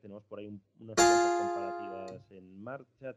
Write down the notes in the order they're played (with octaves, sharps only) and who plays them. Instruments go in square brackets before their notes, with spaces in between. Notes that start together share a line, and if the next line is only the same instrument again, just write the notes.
[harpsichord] F4 G#4 F5 A5